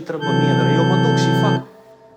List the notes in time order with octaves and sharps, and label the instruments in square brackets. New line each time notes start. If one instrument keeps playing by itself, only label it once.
[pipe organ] C3 E3 F#3 A4 G6